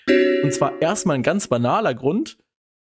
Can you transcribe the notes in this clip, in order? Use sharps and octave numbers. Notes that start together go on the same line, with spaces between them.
C4 D4 E4 F#4 G4 C#5